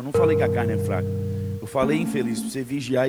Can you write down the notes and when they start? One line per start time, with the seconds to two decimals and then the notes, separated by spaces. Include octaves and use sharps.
0.14 G2 B2 D#3 A#4
1.82 A3 A#3 C#4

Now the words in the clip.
não falei que a carne é fraca. Eu falei infeliz, para você vigiar